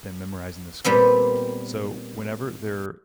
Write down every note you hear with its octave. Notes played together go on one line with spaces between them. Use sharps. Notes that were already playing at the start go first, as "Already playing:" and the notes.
A#2 G3 B3 C4